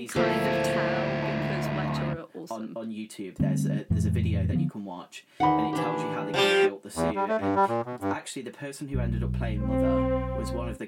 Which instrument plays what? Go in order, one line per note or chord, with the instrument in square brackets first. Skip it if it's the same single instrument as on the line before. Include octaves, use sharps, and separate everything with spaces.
[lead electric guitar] D2 E4 [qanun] F3 A#3 A4
[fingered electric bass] D3 G3 A3 C4
F2 A2 E3 G#3
D3 F3 B3
[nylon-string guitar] E2 F#5 [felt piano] D#3 B5
[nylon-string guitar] E3 D4 G4
[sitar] F3 G3 G4
[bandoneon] E2
G3
A3
G2
G3
A#2
B2
G2
[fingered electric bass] B1
[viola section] C4